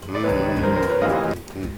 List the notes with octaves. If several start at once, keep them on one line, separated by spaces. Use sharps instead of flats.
D5
D#2 D#3 B4 C#5
A#4 C5
A#4 C5
B4 C#5
D2 C3 E3 D#5 F5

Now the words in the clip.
うんうんうんうんうん。